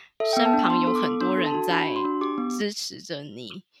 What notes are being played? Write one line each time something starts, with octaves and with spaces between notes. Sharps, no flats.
A4 E5
B3 G5
A5
D4
B3 C6
A4
D6
B3
D4 C6
A4
A5
F#4
D4 B5
F#4
C6
D4
G4 D6
B3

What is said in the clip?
身旁有很多人在支持着你